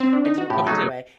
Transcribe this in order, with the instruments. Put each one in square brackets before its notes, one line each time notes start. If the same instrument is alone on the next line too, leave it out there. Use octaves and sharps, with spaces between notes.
[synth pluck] C4
D4
D#4
F#4
[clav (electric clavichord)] A2 [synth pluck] G4
[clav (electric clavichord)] F#3 A3 D#4 [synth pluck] A4